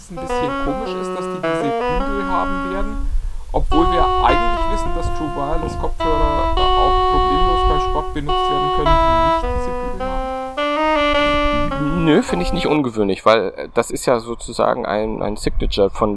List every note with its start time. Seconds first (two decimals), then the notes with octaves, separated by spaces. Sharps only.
0.17 C4
0.29 B3
0.48 C#4
0.67 C4
0.86 F#3
1.43 E3
1.62 A#3
1.81 B3
2.00 C#4
3.72 F#4
4.29 F4
4.57 E4
4.86 F4
6.00 E4
6.57 F#4
8.29 F#4
8.86 E4
9.43 B3
10.00 C4
10.58 D4
10.77 D#4
10.96 D4
11.14 D4
11.71 C#4
12.29 C4